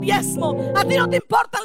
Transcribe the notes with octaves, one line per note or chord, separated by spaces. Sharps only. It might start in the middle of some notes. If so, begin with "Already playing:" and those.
Already playing: C3 E3 G3
G3
A#2 C5
C#5
A#2 C5
A#4
F3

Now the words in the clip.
diezmo, a ti no te importan